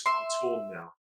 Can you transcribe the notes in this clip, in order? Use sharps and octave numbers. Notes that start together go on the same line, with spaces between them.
E5 C6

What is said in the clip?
I'm torn now.